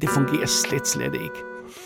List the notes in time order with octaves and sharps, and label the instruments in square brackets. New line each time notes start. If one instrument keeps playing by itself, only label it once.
[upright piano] F#3 A#3 [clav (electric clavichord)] G3 [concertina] B4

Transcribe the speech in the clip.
Det fungerer slet, slet ikke.